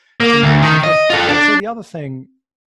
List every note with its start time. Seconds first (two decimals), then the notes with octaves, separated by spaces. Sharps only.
0.20 A#3
0.43 D2
0.62 D#3
0.84 D#5
1.10 F4 A4
1.28 D4